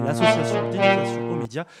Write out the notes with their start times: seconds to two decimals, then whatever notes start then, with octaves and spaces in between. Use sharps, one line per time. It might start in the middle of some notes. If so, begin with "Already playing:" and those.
Already playing: A#2
0.20 A3
0.50 G#3
0.78 A#2 G3